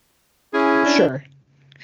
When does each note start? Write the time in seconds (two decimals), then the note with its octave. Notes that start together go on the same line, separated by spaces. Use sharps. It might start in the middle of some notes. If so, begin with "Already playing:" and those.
0.53 C#4 E4 G#4
0.85 D4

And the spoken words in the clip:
sure.